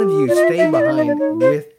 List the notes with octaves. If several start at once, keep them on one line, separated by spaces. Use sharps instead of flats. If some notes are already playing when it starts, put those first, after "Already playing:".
Already playing: G4
F4 D5
D#5
E5
E5
D#4
E4 E5
D5
D#5
D#4
D#5
D4 D5
D#4 C#5
E4
C5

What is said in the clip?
of you stay behind with